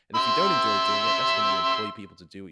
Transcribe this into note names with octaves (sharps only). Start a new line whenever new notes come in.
E5 C6 E6